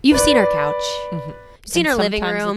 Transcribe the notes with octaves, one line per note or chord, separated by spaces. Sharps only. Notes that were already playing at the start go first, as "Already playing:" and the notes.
B4 D5